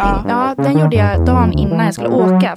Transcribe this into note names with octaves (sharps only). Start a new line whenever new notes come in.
F1
G2
C#3
D#3
G2
E2
F2
D2
E3
A#2
F#3